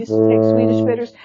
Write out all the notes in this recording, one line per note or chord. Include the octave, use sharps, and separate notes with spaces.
A2